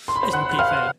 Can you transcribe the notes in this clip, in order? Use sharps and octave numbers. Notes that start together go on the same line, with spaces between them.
C6
B5
C5 C6
F#5 F#6
F#6
F5 F6